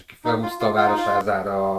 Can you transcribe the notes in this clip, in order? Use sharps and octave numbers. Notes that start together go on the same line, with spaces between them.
D#4
F4
F4
F4
D#4
F4